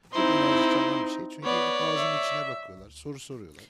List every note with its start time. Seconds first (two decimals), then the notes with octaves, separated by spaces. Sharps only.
0.13 C4 D#4 E4 C6
1.44 B3 C#5 D5
1.97 E5